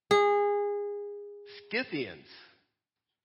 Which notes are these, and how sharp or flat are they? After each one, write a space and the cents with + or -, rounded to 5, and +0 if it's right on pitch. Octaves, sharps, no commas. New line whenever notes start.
G#4 -25